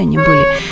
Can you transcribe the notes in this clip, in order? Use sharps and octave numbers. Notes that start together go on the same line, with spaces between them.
C#5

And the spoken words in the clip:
Они были